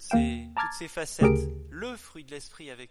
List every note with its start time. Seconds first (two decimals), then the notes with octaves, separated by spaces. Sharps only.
0.10 D#2 A#3 F5 G5 E7
0.57 A5 A#5 D6 F6 G#6 A6
1.21 D2 C#3 G4 G#4 A#4 D7